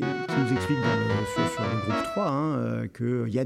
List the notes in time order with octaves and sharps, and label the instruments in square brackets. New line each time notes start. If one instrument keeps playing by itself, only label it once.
[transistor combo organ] C#3 F#4
E3 A#3 F#4
F#2 A#4
C#3 E3 A#3
G2 B4
E3 B3 E4
E5
A#2 D5
A#3 C#4 E4 E5